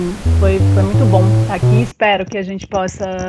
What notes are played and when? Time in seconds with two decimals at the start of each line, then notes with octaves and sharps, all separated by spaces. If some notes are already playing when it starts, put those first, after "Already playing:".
0.25 E2
0.60 G2
0.94 A2
1.62 B2